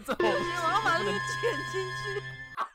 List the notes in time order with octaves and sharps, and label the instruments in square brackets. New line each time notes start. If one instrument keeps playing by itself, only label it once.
[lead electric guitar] C3 B4 [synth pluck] F4 [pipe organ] C6 G#6 [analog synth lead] A6